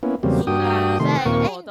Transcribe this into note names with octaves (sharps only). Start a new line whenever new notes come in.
A#3 B3 C#4 E4
E2 C#3 F#3 G3 A#3 C4
G2 D4 F#4 G5 D#6
C3 D#3 A3 C6
D#2 A#2 A#3 C4 A#4 C#6